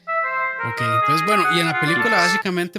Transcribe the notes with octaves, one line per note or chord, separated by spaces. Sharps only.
E5
C5
A#4
D#5
G#4
G#4
F#5
F4
D5
A4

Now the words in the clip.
ok, entonces bueno, y en la película pues básicamente